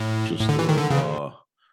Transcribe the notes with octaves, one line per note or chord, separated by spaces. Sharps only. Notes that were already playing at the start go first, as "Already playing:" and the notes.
Already playing: A2
A2
D3
E3
D#3
D3
C#3